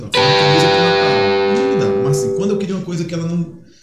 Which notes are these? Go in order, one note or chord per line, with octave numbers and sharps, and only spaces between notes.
G4 B4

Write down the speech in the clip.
Eu quero uma camisa pro Natal. Mamãe me dava. Mas assim, quando eu queria uma coisa que ela não.